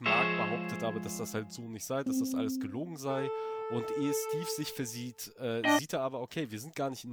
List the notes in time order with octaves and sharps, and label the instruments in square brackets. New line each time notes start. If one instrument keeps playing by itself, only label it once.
[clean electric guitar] F3 G#3 G#4 C5 C#5 E5
[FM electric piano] C4
[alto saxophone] A4
[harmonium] D4 [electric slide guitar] D#5 [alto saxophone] G5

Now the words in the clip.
Mark behauptet aber, dass das halt so nicht sei, dass das alles gelogen sei. Und ehe Steve sich versieht, äh, sieht er aber, okay, wir sind gar nicht in